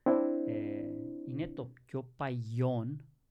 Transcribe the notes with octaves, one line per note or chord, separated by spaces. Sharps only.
C4 D4 E4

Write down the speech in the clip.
Ε, είναι το πιο παλιό